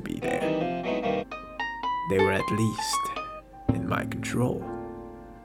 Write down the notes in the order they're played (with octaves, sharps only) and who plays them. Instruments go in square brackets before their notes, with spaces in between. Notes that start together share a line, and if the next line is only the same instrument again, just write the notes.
[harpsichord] B3 E4 F#5
D#3 E3 G3 D#4 E4
C3 F3
F#3 G#3 A3 B3 D#4 E4
G2 C3 D#3 G3 A3 A#3
[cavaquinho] D#5
A#5
B5
A4
C6
A5
C#6
D#5
[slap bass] D2 A2 C4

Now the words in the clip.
be there they were at least in my control.